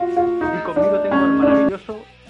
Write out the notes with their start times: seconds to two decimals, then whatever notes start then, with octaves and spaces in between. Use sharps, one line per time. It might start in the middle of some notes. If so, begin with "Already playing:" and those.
Already playing: F4 F#4
0.16 F4
0.41 D#4
0.76 D4
1.11 C#4
1.42 D4
1.47 C#4